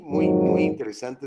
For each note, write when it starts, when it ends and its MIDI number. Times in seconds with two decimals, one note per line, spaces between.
0.12 0.69 41
0.12 0.69 44
0.12 0.69 51
0.12 0.69 54